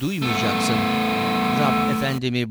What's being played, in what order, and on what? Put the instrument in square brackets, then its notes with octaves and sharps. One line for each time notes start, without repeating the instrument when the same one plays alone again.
[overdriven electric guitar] A3 B3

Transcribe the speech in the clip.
duymayacaksın. Rab Efendimi